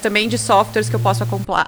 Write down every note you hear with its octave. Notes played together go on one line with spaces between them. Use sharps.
A2
A#2